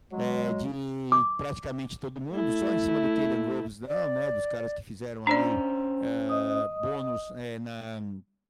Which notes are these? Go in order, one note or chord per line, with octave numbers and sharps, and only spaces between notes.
F#3 G#3
D6
A3 E4
D5
C#4 D4 C5 D5 A#5
D#5 D#6